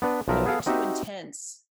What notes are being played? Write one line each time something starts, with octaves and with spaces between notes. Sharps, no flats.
B3 D4 B4
B1 F3 A#4 B4 E5
B3 G#4 A4 F5
C4 D#4 F#4 G4 E5